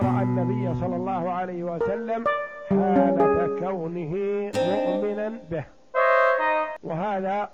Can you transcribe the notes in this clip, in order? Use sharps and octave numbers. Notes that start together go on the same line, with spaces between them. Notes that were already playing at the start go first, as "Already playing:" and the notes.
B2
A#4
D5
G3
C#4
G#4
C4 D4 D#4
C5 C#5 D#5 E5
D#4 D#5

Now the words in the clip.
رأى النبي صلى الله عليه وسلم حالة كونه مؤمنا به. وهذا